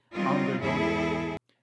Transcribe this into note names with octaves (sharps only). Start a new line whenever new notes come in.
F#3 G3 C4 D#4 F4
E2 G#2 E4 G#4 A4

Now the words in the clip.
under loading.